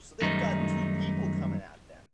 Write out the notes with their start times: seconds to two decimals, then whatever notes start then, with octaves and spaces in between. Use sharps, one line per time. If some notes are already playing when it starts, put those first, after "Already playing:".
0.22 F#2 D#3 G3 A3 D#4